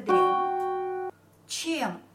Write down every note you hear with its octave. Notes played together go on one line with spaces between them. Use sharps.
F#4 G5